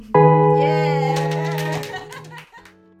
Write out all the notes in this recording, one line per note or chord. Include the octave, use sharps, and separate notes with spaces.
D#3 G#4 B4 G#5 B5